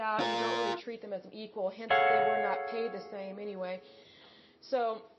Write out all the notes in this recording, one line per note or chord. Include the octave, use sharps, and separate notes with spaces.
F4 A#4
G#4 A4 C#5 F5 F#5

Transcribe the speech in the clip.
doubt, and you don't really treat them as an equal. Hence, they were not paid the same anyway. So